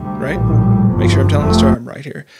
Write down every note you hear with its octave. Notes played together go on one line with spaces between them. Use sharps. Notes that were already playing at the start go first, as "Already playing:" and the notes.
Already playing: D2 C3 G3
A#1 A2
G1 F2 C3
F1 F2 C3 A3